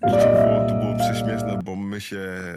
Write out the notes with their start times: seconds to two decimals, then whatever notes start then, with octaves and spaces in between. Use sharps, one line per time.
0.03 C2 A#2 G3 F5
0.13 D5
0.20 D#5
0.35 E5
1.00 F5